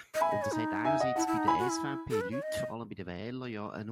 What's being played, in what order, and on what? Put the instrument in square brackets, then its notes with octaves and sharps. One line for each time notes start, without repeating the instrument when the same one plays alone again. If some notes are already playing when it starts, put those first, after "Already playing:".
[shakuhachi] D#5
[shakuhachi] E5 [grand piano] G#5 B5
[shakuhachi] D#5
C#5
D#4
[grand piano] E5 G#5
D#5 F#5
[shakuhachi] E4 [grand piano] F#5 A5
[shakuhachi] E4
D#4
[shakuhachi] E4 [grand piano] G#5 B5
[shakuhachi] F#4
E4
A4
B4
C#5
D#5